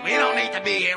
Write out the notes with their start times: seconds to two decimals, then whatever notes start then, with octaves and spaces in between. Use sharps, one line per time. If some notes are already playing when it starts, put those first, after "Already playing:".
Already playing: B3
0.09 E4 A4 D5 G5
0.64 G3